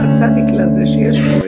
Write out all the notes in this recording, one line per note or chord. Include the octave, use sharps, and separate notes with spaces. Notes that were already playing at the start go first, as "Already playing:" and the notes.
Already playing: D2 D3 A3 C#4 E4
D4